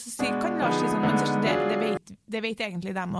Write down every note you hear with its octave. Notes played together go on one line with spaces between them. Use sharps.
B2 G#3 D4 F#4
D3 F3 B3 D#4 G#4
D3 G#3 B3 D#4
F#3 D4 F4 G#4